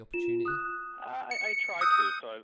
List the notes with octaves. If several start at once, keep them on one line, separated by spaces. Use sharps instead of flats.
F4 E7
D#6 F#6
C#7
D#6 E6 F#6 G6